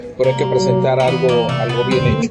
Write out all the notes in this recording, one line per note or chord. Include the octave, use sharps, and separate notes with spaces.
C3 A#3
C3
A#3
E3 B3
A#3
C3 A3
B3
D3 C4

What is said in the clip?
pero hay que presentar algo, algo bien hecho